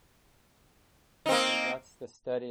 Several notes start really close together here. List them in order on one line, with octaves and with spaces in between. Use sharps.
D#4 C4 A#3